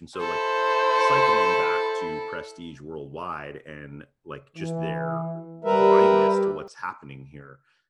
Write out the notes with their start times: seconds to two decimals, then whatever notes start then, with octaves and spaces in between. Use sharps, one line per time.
0.20 E4 A4 C5
4.56 E3
5.65 G3 G4 A#4 B4 E5